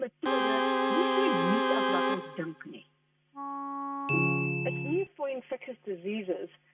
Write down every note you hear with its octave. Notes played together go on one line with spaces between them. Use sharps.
C4 G4 G#4
C#4
C#3 F3 E7